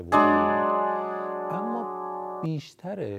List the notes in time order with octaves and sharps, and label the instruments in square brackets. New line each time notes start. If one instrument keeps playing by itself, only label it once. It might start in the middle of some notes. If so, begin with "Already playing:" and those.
[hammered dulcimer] F#3 G#3 D4 G#4